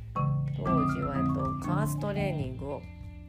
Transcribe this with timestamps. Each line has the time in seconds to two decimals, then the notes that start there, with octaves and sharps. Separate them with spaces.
0.15 C#3 E3 G#3 C#6
0.65 F2 D3 F3 G#3 C4 D6
0.78 D#6
0.89 F6
1.02 E6
1.14 F2 D3 F3 G#3 C4 D#6
1.29 C#6
1.39 D6
1.64 D3 F3 A3 D4 C#6
1.81 C6
1.98 G#5
2.14 D3 F3 A3 D4